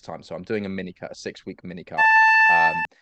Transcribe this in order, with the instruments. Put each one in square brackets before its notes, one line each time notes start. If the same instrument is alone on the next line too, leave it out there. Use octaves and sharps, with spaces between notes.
[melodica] A5